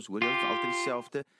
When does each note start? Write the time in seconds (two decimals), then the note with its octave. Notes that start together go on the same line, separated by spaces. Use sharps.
0.22 F4 G4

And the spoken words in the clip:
Ons hoor heeltyd altyd dieselfde,